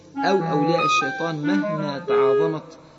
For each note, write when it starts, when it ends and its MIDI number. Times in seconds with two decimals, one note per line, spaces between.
0.16 0.35 61
0.40 0.77 52
0.79 0.96 87
1.01 1.29 79
1.43 1.58 62
1.63 1.74 56
1.76 1.86 55
1.91 2.01 53
2.08 2.48 68